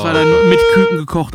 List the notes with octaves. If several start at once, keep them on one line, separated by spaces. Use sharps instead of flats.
A#4